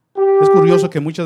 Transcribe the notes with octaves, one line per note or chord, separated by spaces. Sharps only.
G4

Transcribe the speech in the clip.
Es curioso que muchas